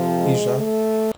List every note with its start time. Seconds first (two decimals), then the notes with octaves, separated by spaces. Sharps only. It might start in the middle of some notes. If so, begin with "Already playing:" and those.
Already playing: F2 C3 F3
0.20 G#3
0.57 A3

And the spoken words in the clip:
e já